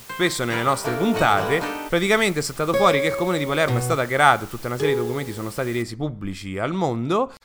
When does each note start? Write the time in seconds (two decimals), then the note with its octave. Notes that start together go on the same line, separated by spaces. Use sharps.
0.09 C5
0.50 G3 A#4 B4 A#5
0.84 A3 A#3 D4 A#4
1.14 A2 D#4 F#4 F#5
1.37 G3 G#3 A#3 B3
1.61 D4 D#4 G4 A4
2.74 C#5
3.68 B2
4.80 G#4 B4